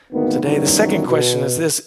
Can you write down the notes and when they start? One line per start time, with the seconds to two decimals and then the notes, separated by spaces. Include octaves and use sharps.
0.13 G#1 D2 D#3 A#3 B3
0.44 F#2 B2 D#3 E3 F#3 G3
1.07 B2